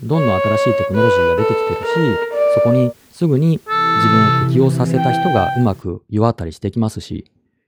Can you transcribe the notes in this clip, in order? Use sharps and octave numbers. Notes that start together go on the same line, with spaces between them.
C#5
B4
A4
A#4
D5
C3 E3 A4
G5